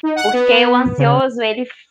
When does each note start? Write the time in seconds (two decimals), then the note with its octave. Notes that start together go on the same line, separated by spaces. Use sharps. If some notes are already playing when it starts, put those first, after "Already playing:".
0.03 D#4
0.16 F#5
0.33 B3
0.55 B3
0.98 C#3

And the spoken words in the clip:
porque o ansioso, ele